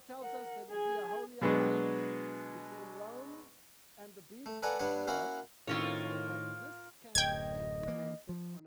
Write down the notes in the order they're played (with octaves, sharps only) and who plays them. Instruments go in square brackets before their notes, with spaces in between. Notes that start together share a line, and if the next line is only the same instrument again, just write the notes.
[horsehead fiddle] A#4 F#5
G#4 G#5
[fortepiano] B2 F#3 G#3 B3 D4 G#4
[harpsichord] A3
A4 B4 D5 F#5 G#5 A#5
G2 G3 D4 B4 C#5 F#5
A#3 C#4 E4 F#4 F5 F#5
[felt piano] A2 D#3 [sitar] A#3 F4 [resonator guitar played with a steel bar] C4 C#4 C#5
[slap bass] D1 F#2 [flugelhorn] D#5 [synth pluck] G5 G#6
[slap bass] E3 A#3
F3